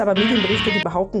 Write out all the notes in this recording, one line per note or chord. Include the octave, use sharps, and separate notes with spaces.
A3 A#3
G#3 A#4
A2 F#3
D#4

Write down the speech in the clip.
aber Medienberichte, die behaupten,